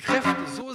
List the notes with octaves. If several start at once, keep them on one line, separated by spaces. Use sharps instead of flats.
F#2
F2